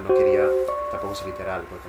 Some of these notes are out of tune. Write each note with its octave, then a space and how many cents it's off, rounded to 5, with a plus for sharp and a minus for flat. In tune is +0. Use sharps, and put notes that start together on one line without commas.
F#4 +35 C5 +0
D5 +0 C#6 +0